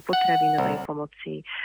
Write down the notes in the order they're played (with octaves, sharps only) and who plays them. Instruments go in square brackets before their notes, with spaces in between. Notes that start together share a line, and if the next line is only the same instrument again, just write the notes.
[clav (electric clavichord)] F#5
C2